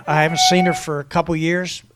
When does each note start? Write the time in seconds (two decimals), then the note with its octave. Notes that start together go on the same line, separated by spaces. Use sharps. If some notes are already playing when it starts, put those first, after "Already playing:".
0.03 D5
0.08 F#4
0.14 A5
0.19 A#5
0.24 F#5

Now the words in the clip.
I haven't seen her for a couple years.